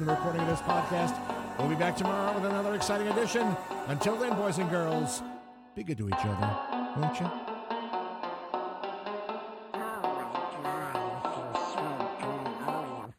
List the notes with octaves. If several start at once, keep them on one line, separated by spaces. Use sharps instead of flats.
F#4
C#4
C4
B3
A#3
B3
A#3
A3
G#3
G3
F#3
F3
F#3
G3
G#3
A3
A3
B3
C4
C#4
B3
B3
A#3
A3
A#3
F#3
F3
F#3
G3
G#3
A3
G3
F#3
F3
F#3
F#3
E3
F3
G3
G3
G#3
A#3
C4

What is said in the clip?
the recording of this podcast. We'll be back tomorrow with another exciting edition. Until then, boys and girls, be good to each other, won't you? Oh my god, I feel so good. Oh yeah.